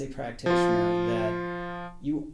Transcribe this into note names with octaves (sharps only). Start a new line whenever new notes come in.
F3 F4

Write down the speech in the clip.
a practitioner that you